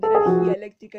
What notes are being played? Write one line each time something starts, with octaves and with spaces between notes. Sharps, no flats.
A4
G#4
F3 F#4